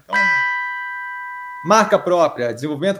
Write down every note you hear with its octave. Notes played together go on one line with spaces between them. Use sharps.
B5 G6 B6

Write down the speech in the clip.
Então, Marca própria, desenvolvimento